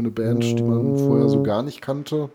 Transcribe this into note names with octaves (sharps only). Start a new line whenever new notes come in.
A#2
C#3